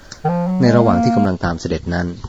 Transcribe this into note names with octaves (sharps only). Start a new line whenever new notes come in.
D#3
F3
F#3
G#3
A#3